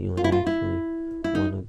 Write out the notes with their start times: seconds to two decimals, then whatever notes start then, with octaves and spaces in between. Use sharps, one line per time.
0.17 F4
0.24 E4
0.32 F4
0.47 E4
1.24 E4
1.35 D#4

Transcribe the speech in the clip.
you are actually one of